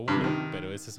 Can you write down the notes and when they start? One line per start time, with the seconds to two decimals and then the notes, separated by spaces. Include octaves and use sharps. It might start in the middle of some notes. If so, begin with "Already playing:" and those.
0.08 G2
0.16 C3
0.24 D#3